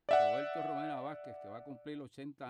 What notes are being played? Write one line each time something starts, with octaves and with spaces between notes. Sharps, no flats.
D5 E5 F#5